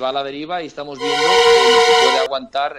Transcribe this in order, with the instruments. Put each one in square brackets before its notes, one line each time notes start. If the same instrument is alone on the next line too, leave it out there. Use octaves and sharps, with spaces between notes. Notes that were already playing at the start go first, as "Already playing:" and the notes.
[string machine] A#4 F#5 B5 C6